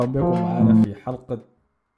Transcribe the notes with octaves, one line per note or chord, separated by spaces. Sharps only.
F3
A2